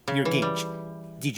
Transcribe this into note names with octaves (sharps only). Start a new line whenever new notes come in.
C#3
E3
G3